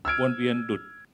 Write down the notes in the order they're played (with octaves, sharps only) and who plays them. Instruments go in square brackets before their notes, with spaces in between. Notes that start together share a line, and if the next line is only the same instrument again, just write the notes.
[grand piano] E6 F6 G#6 D7